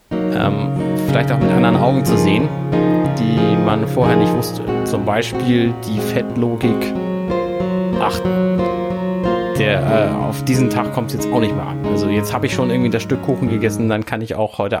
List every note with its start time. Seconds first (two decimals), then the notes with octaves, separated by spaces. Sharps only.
0.11 F#3 A#3 D#4
0.43 C#3
0.76 F#3 A#3 D#4
1.08 C#3
1.41 F#3 A#3 D#4
1.74 C#3
2.07 F3 A#3 D#4 G#4
2.40 C#3
2.72 F3 A#3 D#4 G#4
3.05 C#3
3.37 F3 A#3 D#4 G#4
3.69 C#3
4.02 F3 A#3 D#4 G#4
4.35 A#2
4.67 G#3 C4 F#4
4.99 A#2
5.32 G#3 C4 F#4
5.65 A#2
5.97 G#3 C4 F#4
6.30 A#2
6.63 G#3 C4 F#4
6.95 F#3
7.28 A#3 F4 C5
7.60 F#3
7.93 A#3 F4 C5
8.25 F#3
8.58 A#3 F4 C5
8.90 F#3
9.24 A#3 F4 C5
9.56 C#3
9.88 G#3 D#4
10.21 C#3
10.54 G#3 D#4
10.86 C#3
11.18 G#3 D#4
11.51 C#3
11.84 G#3 D#4
12.17 G#2
12.48 F#3 C#4
12.81 G#2
13.14 F#3 C#4
13.47 G#2